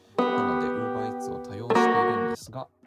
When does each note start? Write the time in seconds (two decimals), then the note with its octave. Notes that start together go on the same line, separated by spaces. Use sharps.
0.17 B3 G4
1.70 A3
1.75 A#3 F#4